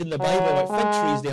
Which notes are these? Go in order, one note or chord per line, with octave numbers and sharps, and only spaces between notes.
F#3
G#3